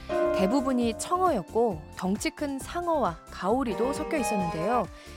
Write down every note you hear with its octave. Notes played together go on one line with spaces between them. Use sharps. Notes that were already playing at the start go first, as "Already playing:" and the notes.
D4 F4 C5 D#5
G3 A#3
D#5 G#5
G#3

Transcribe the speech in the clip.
대부분이 청어였고 덩치 큰 상어와 가오리도 섞여 있었는데요.